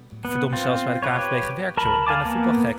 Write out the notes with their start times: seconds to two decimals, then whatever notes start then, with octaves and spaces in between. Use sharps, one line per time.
0.25 B3
0.53 C4 F4
1.02 G4 B4 C#5
1.77 A#4 A5 B5
2.07 F5 G#5 A5 D6
2.25 A#3 B3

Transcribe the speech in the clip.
verdomme zelfs bij de KNVB gewerkt, joh. Ik ben een voetbalgek.